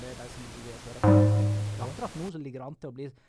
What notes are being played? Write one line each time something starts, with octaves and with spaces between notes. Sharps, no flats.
G#2 G3